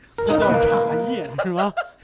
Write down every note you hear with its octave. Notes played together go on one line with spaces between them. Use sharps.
A#4
D#4
B4
A#3